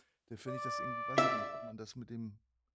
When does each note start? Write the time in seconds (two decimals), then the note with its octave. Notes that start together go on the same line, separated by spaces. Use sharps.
0.49 D5
1.18 E5